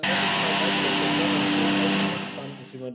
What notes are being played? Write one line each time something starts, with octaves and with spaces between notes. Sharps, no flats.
E2 G2